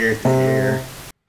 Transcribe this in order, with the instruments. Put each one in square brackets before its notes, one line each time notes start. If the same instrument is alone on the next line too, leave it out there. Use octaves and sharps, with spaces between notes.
[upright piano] C3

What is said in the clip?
hair, the hair.